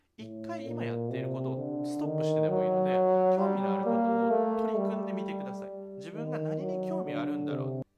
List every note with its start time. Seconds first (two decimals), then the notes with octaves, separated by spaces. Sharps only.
0.20 A2
0.66 A#2
1.11 C3
1.57 D3
2.03 D#3
2.49 F#3
3.39 G3
3.86 A#3
4.30 A3
4.77 G3
6.13 D#3
6.59 F#3
7.05 D3
7.51 C3